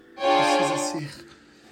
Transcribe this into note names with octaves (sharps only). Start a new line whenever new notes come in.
D4 F4 G#4 C#5 G5